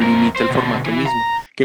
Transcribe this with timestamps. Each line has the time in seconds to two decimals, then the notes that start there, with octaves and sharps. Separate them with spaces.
0.01 F2 A#4
0.36 C4 C5
0.50 B2 D3
0.86 E3
1.06 A#5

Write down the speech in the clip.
limita el formato mismo, que